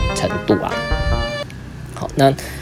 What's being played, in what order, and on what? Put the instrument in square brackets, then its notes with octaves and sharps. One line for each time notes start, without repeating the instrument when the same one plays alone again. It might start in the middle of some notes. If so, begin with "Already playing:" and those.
Already playing: [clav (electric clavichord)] C2 [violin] C5
[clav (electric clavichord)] G3
G#3
G#3
[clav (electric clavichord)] A#3 [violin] D5
[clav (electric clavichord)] D#3
A#2